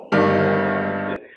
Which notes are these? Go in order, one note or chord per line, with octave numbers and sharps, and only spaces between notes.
G1 G2 D#3 G3